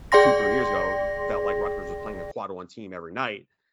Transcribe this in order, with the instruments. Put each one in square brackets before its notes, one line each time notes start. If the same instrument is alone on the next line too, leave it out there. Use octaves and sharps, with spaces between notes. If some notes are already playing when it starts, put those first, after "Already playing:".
[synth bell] G#4 D5 G5 C6 A#6